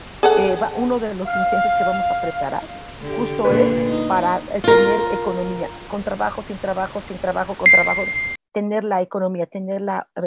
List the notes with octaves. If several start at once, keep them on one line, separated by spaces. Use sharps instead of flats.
G#4 A4 F#5
F5
D3 G4
A#2 D3 D4 B4
D#4
F4 A#4
C7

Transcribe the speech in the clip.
eh, uno de los inciensos que vamos a preparar justo es para eh, tener economía, con trabajo, sin trabajo, sin trabajo, con trabajo, tener la economía, tener la,